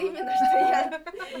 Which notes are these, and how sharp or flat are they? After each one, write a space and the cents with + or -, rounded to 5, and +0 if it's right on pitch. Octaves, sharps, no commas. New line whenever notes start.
F#5 +40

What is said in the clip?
именно, что я